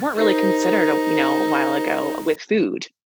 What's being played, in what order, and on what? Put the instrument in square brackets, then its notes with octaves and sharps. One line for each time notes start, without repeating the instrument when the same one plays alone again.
[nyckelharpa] D#4 [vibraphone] G4 A#4 C5